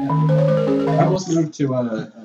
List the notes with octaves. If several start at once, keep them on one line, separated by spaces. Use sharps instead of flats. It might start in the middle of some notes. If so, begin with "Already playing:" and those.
Already playing: C#4
D#3
D#3 C5
C#5
G#3 C5
A#4
C#4 G#4
A#4
D#3 F5
D#5